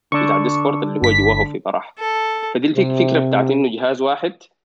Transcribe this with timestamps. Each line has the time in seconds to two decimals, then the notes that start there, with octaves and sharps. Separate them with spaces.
0.12 D3 D4 C#6
1.02 G1 B6
1.99 A4
2.75 C3